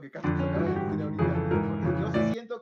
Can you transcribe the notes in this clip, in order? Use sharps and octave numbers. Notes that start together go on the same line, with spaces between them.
F2 D3 D4
C#4
G2 E3
F#4
G4
G#2 D#3
F2 C#3 E3 G#4
A4
G#2 E3 A#4
F2 C#3 E3
A2 E3 D5